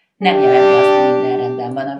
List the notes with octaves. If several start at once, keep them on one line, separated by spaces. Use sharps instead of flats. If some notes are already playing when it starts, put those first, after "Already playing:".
D4 G4